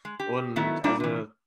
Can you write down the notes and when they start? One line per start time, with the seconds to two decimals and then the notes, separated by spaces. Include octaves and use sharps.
0.05 G#3
0.20 G4
0.56 D#3 F#3 A3 B3 E4
0.84 G3 A3 C4 D4 D#4 F4
1.00 C3 E3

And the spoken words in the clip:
Und also